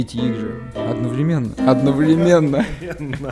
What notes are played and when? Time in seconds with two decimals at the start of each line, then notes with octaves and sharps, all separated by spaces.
0.17 A3 B3 F4 G4 A#4
0.75 D4 E4 F#4 G4 D#5
1.57 G#3 C4 D4 A#4 D5 D#5
2.05 G2 B3 B4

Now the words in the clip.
эти игры одновременно. Одновременно.